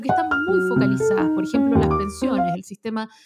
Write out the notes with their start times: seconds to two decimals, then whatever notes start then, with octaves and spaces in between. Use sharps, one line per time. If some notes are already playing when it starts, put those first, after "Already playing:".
0.09 F#5
0.31 F6
0.48 F#3
0.76 C3
1.00 A4
1.18 D#4
1.54 C#4
1.75 D#2
1.91 D6
2.22 C4
2.38 F5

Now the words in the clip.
que están muy focalizadas. Por ejemplo, las pensiones, el sistema,